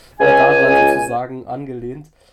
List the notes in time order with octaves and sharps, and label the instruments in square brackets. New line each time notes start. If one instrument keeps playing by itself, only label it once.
[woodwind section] C#2 G#5